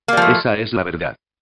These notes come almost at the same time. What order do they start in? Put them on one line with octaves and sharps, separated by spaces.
A#3 G3 F3 A3